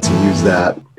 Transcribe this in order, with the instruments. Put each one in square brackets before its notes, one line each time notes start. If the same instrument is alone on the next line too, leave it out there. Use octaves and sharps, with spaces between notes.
[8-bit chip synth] G2 E3 A3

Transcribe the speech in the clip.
to use that